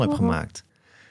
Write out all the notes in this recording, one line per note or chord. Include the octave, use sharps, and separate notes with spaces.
D4
A#3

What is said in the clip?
hebt gemaakt.